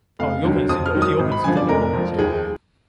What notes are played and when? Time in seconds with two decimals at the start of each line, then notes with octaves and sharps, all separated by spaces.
0.19 F1 F5
0.45 D#2 D3 F#3
0.69 F2 D#6
0.86 F6
0.95 D#3 F#3
1.02 D#6
1.19 G#1
1.32 B5
1.44 F#2 D3 F3 G#5
1.57 D5
1.69 F1 A#4
1.93 F2 F3
2.19 D#2 G#4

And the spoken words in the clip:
哦，有可能是游戏，有可能是真的攻击。对。